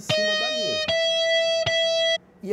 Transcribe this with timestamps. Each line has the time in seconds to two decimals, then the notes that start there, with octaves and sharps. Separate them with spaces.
0.11 D#5
0.89 E5
1.67 E5